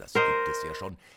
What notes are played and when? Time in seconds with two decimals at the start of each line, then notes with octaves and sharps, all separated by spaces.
0.15 A#4 C5 D#5